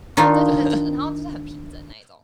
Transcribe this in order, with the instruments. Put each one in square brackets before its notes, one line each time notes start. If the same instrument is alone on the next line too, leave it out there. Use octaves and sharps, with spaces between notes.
[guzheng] D#3 D4 D#4 F4